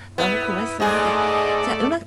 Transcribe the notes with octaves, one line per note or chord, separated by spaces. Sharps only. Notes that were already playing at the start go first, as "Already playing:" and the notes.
B3 E4
G#2 A3 G#4 A4 D5 D#5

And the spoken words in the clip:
너무 고맙습니다. 자, 음악